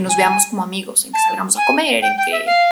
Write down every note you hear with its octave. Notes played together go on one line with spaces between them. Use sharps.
G#5
A5
G#5
G5
G5
E5
F5